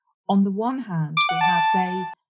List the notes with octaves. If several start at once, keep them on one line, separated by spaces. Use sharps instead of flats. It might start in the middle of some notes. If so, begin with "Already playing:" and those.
D6
F#5
A5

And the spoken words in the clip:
on the one hand, we have they